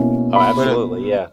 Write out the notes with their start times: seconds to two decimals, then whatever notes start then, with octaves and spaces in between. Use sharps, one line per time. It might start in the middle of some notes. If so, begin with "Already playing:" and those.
Already playing: B2 A#3 C#4 E4
0.36 B5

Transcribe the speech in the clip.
Oh, absolutely, yeah.